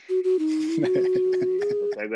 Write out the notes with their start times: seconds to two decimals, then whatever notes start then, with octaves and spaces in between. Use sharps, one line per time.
0.09 F#4
0.24 F#4
0.39 D#4
0.69 E4
0.84 F#4
1.59 G#4